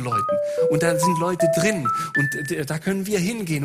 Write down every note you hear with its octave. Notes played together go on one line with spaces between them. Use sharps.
D#6
D5
B4
C5
B5
E5
E6
A6